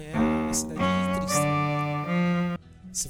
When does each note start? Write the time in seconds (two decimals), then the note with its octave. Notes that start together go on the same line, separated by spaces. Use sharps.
0.13 D#2
0.75 F#2 C#4
1.27 D3 D5
2.06 F3